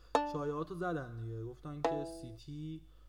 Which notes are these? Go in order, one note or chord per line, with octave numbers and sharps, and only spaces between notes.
D4
E3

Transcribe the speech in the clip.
شایعات رو زدن دیگه. گفتن که سیتی